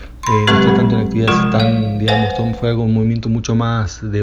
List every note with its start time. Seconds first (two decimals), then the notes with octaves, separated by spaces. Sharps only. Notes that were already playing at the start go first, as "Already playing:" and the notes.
0.23 B5 C6
0.47 C3 F#3 G#3 C4 G4 B4
0.67 A#2 G#3
1.28 C3 F3 G#3 F4 A#4
1.60 C#5 F5
2.08 B4 C5 F5 F#5 G#5